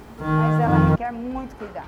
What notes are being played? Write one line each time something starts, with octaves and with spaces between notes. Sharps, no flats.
D#3
F2 D#3